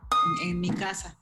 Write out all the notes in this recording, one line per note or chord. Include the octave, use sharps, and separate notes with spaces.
D#6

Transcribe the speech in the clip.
en, mi casa.